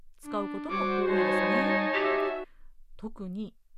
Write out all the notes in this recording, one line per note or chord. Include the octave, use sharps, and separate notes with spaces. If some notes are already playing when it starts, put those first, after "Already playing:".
D4
G3 F#4 C5 C#5 D6
D#4 C#5 G#5 A5
F#4 G4 E5